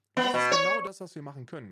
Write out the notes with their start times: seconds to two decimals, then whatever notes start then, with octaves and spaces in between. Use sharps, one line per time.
0.17 B3
0.34 B2
0.52 C#5